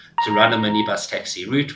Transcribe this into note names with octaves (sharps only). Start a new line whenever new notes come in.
A#5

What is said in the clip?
to run a minibus taxi route.